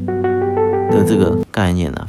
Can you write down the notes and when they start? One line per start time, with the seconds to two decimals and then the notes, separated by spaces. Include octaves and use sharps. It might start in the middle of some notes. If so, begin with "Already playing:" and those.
Already playing: G2 F#3 B3
0.08 F#4
0.24 F#4
0.42 G4
0.57 A4
0.73 G4
0.89 A2 E3 G3 B3 A4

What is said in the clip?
的这个概念呢、啊？